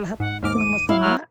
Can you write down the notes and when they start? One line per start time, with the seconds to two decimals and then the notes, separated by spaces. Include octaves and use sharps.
0.20 G#2 F#5
0.43 D#2 G#2 D6 F6
0.58 D#7
0.89 E4 F5
1.01 F#3 F6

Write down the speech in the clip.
lahat ng masama,